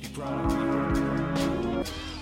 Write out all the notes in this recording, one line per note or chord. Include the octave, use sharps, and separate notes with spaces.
C#3 E3 G#3 C#4 E4
A#2 F#3 A#3 C#4 F4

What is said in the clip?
Be proud of who you are. Proud of who you are.